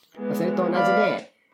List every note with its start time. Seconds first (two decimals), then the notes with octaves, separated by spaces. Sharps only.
0.17 E3 G#3 B3
0.74 D5 F5 B5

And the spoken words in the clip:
あそれと同じで、